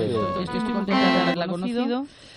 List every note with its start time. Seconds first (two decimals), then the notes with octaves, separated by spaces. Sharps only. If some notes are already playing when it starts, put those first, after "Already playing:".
0.16 C#5
0.47 B3
0.91 A3 C4 E5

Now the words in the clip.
Estoy muy contenta de haberla conocido.